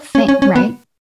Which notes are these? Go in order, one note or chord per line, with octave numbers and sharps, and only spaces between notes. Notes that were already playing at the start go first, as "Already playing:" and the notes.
C#4
C#4
C#4
B3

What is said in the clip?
thing, right?